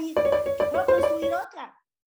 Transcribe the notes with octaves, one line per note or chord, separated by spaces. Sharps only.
D5
C#5
D5
C#5
D5
C#5
C5
C#5
D5
C#5